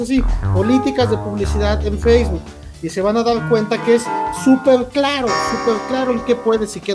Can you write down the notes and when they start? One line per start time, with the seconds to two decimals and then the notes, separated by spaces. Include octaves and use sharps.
0.17 E1
0.42 G2
0.62 G#4
1.00 G#2
1.43 D2
2.02 D2
3.36 D#3
3.76 A2 G3 A4 B4
4.05 C#3 G3 D#4 A4
4.36 F3
5.27 C#2 C#3 D#4 G4 C#5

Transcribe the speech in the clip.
así, políticas de publicidad en Facebook y se van a dar cuenta que es súper claro, súper claro en qué puedes y qué